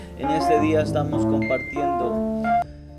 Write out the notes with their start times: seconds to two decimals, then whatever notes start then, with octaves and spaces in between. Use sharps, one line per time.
0.24 C#4
0.40 F4
0.57 G#2
0.80 G#1
1.12 A2
1.42 C7
1.76 F4
2.02 A3
2.44 F5